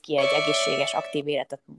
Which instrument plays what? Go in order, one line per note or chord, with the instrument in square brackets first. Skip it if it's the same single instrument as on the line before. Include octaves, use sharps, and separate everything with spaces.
[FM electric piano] C#5 C#7 [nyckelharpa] D5 E5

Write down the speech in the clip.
ki egy egészséges, aktív életet,